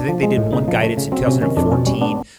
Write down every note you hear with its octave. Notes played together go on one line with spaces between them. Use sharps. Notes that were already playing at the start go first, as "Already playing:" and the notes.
Already playing: D4
F3
G#3
A2
C#3 D#4
F3
A3
C#3
F#3 C4
C3 C#4
D#3 C#4
F2 D4
B2 C#4
G3 C#4
B3 D4